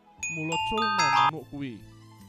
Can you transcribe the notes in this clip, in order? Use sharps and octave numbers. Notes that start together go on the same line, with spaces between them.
D#7
A5 F7
D#6 G6
A#5 E6 G#6 C7 D#7
G#5 A#5 B5 C#6 D#6